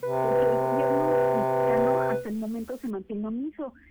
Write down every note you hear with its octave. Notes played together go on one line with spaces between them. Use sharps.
C3 B4